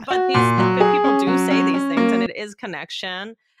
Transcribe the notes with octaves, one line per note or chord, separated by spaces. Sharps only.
F#4
A#2
F#3
G#4
C#4
F#3
C#4
C#4
A#3